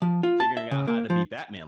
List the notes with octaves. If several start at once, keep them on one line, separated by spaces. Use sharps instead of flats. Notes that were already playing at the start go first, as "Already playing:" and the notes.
F3
F4
A5
E5
C#3
A#3
F3